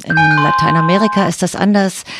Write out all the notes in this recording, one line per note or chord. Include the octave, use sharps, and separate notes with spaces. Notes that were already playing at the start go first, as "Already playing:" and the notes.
G6
G#5
G6
F#6
C6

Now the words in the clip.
In Lateinamerika ist das anders.